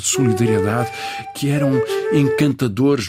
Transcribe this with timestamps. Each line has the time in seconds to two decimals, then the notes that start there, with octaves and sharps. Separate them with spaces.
0.14 F#4
0.45 A4
0.77 G5
1.55 C#5
1.71 A4
1.88 G4
2.03 A4
2.23 A4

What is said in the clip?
solidariedade que eram encantadores